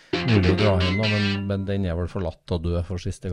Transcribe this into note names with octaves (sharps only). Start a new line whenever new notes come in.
F2 F3
E2
F3
E2
F3
G2 G3
D3
G3